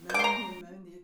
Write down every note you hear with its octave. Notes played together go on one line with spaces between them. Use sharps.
A#5 C6 D6 G6